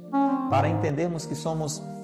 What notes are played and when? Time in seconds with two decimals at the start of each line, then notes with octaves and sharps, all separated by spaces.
0.13 C#4
0.27 C4
0.50 G#2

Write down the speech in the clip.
para entendermos que somos